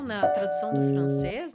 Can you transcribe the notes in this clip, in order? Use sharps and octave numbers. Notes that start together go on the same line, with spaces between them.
D5 F#5
C#3